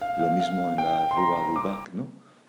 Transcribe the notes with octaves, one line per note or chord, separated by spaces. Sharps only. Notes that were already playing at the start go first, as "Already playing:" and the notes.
F5
F5
F5
G5
C6
A#5
A#5
D6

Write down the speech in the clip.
lo mismo en la Rúa de Ubac, ¿no?